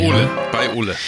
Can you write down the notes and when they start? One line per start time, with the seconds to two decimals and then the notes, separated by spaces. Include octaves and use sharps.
0.10 C3 E3 G3 C4 C5
0.37 C#5
0.59 C#5